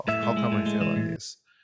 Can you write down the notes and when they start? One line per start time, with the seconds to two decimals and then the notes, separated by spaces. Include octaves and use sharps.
0.08 A2 E5
0.23 G#3
0.37 G#3
0.52 A2
0.66 G#3
0.81 E3
0.96 A2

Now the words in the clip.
how come i fail at this